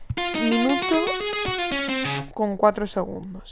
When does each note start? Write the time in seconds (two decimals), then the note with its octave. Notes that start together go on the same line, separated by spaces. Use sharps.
0.18 F4
0.35 D#4
0.52 F4
0.70 F4
0.82 F#4
0.94 G#4
1.07 F#4
1.21 G#4
1.33 G#4
1.46 F#4
1.58 F4
1.72 C#4
1.89 C4
2.05 C#3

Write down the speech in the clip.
Minuto con cuatro segundos.